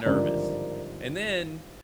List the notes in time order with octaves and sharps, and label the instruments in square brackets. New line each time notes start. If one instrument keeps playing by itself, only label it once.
[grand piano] G#1 G2 D3 F3 A#4 D5